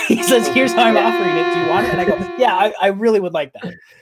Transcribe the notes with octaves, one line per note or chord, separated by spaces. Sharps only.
F4 F#4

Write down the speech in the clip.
he says, Here's how I'm yeah. offering it. Do you want it? And I go, Yeah, I, I really would like that.